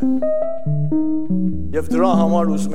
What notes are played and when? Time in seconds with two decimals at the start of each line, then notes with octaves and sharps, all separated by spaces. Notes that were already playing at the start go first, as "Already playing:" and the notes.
0.02 C4
0.22 D#5
0.42 E5
0.66 D3
0.92 D#4
1.30 F#3
1.53 E2
1.91 B3
2.13 G3